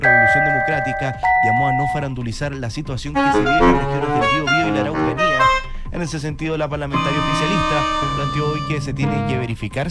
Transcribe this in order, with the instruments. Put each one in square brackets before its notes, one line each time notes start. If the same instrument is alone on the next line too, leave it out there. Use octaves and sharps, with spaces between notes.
[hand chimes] D5 D#5 G5 G6 G#6 B6
F#5 A#5 B6
[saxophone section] C#4
G#2
F5
F2
C#3
D3
C#5
F5
G#2
D#2
D#5
C5
[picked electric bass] E3 C#4 [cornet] D#4 [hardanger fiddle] D5 [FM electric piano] C6 D#6
[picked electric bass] G1 C#3
[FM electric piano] G#2 [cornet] A#3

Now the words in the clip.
Revolución Democrática llamó a no farandulizar la situación que se vive en las regiones del Bío-Bío y la Araucanía. En ese sentido, la parlamentaria oficialista planteó hoy que se tiene que verificar